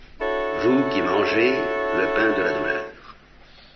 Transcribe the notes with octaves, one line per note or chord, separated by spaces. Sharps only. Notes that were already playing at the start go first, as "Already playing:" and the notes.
D4 E4 F#4 A4 C#5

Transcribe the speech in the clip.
Vous qui mangez le pain de la douleur.